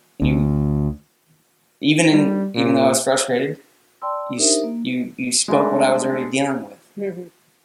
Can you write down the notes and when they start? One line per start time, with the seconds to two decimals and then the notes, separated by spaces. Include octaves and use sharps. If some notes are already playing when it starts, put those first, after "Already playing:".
0.22 D2
2.12 G3
2.55 A#2
4.02 D5 G5 A5 C6 E6
4.37 D4 D#4 G4 A#4 C5 E5
4.64 A#3
5.48 G#3 A3 D4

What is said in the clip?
and you even in even though I was frustrated, you you you spoke what I was already dealing with hmm